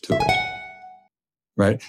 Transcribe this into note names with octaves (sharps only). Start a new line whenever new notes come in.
E5
G#5
F#5